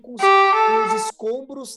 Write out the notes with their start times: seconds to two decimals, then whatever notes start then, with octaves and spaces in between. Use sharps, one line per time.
0.20 G4
0.55 A4